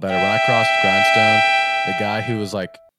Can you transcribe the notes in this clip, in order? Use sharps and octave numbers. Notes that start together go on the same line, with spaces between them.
E5 G5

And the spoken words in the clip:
better. When I crossed Grindstone, the guy who was like